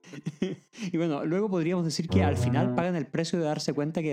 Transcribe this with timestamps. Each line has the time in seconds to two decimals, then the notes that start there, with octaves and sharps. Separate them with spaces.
2.09 F#2
2.39 B2